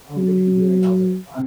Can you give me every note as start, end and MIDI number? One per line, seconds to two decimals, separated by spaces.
0.17 1.16 54